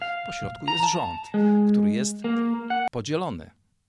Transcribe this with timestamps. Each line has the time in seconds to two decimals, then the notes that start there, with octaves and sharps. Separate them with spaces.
0.02 F5
0.68 A#5
0.83 A5
1.34 G#3
2.24 A#3
2.70 F#5